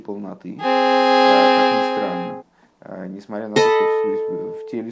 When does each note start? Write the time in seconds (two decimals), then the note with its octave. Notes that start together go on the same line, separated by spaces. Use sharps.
0.62 C4 G#4
3.56 A4 D#5 B5